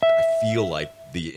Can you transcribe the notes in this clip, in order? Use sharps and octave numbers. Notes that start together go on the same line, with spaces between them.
E5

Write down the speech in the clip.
I feel like the